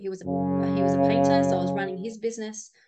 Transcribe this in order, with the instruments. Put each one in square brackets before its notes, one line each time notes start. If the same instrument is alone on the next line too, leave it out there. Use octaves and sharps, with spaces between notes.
[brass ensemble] F#2 C#3